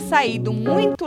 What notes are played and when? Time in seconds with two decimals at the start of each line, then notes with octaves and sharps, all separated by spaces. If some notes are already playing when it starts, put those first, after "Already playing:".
Already playing: F#3 C#4 G#4
0.27 B2
0.66 F#3 C#4 G#4